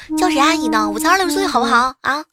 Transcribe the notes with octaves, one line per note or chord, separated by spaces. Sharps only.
D#4
D4
A#3